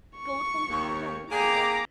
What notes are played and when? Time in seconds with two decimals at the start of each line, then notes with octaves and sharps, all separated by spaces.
0.18 C#6
0.69 D#2
1.31 A#3 G4 G#4 A#5 D6